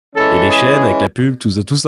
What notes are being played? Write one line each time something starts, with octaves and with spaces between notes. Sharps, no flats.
E3 G#3 C#4 A4
G#4